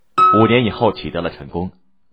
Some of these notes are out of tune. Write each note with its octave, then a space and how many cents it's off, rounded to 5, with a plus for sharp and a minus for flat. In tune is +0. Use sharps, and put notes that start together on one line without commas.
F#4 +0 E6 -40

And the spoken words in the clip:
五年以后取得了成功。